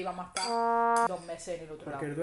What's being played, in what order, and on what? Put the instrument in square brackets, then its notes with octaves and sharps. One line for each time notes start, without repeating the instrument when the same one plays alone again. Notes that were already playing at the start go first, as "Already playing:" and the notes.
[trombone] A#3